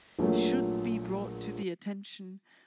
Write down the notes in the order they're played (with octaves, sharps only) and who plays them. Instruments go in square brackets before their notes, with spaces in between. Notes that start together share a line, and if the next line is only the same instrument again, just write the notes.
[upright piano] A#1 A#2 F#3 A3